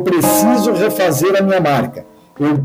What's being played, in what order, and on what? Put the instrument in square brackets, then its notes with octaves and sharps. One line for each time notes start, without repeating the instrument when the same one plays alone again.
[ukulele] D#4 C5 G#5